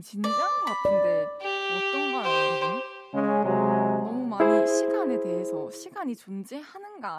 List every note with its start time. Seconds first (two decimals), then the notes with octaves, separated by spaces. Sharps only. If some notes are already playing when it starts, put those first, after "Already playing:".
0.24 D5
0.67 B5
0.85 D5
1.41 G4
2.23 G4 C5
3.13 C#3 G#3 C#4
3.43 C3 F#3 G#3
4.40 E4 G#4 C5